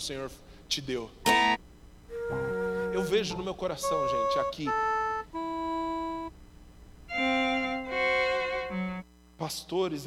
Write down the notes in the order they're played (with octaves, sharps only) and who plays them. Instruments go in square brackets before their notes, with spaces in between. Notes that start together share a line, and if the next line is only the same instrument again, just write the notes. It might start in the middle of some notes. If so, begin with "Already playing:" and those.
[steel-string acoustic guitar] A3 B3 E4 [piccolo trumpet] A#5
[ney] A#4
[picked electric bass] G1 C2 C3
F#3
B1 F3 F#3
[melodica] C#5
A4
E4
[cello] C4 F5
F#4 C5
F#3